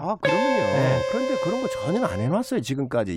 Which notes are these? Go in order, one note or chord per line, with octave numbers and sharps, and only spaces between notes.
C5 C#5 A5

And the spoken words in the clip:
아, 그러면요. 네. 그런데 그런 거 전혀 안 해놨어요, 지금까지.